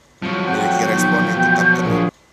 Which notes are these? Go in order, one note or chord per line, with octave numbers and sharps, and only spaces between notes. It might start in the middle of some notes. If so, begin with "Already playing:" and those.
C2 F3 F#3
F2 F#5 G5
B1 G6
B2
A#1 A#2 G#4